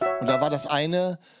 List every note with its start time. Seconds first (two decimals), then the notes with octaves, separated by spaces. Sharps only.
0.01 F#4 C#5 E5
0.28 E5